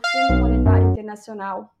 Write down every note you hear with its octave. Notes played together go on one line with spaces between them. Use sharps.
F5
B1
F#2